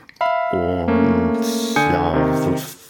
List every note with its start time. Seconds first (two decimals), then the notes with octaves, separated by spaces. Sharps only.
0.21 E5 F5 B5
0.88 A3 A#3 C#4
1.76 D3 G#5 D#6 G6 C#7
2.13 C3 D#3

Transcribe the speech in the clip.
Und ja, würde